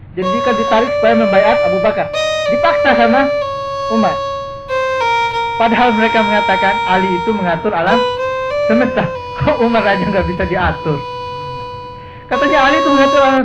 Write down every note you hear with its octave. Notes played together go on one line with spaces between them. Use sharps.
C#5
D5
D#5
D5
C#5
C5
A#4
A#4
B4
C5
D5
C5
B4
B4
C#5